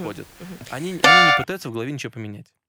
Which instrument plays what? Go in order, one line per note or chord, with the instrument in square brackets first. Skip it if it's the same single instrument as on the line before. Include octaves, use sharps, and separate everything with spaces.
[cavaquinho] D5 [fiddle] F5 F#5